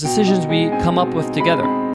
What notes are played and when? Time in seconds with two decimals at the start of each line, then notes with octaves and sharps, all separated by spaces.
0.04 B2 G5
0.27 D#4
0.49 G#3
0.72 C4 G#5
0.95 B2
1.18 D#4
1.40 G#3 B5
1.63 C4 B5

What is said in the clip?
decisions we come up with together.